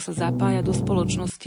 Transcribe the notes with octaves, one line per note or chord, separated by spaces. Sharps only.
C2 B2 B3
C2 G#2 F#3 G#3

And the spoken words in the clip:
sa zapája do spoločnosti